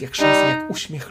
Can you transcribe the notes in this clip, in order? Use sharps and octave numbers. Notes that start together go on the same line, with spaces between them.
G3 D#4